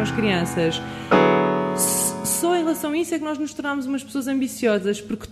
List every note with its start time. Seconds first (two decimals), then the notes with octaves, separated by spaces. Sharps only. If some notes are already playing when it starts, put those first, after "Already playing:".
Already playing: E2 C3
1.11 D3 F#3 B3 E4 G#4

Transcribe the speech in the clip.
as crianças. Só em relação a isso é que nós nos tornámos umas pessoas ambiciosas, porque